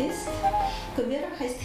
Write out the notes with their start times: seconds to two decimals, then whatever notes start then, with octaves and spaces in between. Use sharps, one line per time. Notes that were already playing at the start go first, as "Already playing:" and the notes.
Already playing: F3
0.09 G#4
0.27 D#4
0.43 G#3 G5
0.53 G#5
0.60 F3 G5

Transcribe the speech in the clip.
ist. Kuvera heißt